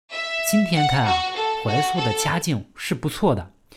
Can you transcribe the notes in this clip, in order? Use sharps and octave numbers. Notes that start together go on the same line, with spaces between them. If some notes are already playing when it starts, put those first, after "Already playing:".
E5
F#5
F#4
A4
F#4
A4